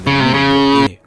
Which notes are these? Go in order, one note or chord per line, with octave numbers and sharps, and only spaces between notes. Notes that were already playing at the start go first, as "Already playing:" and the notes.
C#3
C3
C#3